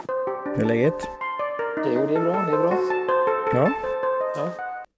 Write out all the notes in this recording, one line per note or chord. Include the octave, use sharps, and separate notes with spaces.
C5
G4
D4
A5
C5
A5
C6
D5
A#4
D#4
D#4
A4
A4
C5
F#4
A5
C5
A4
A4
A5
C5
C5
D#5
D#5
F#5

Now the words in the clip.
Hur är läget? Jo, det är bra, det är bra. Ja. Ja.